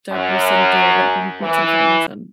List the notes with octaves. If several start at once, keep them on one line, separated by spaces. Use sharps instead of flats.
F#2
E3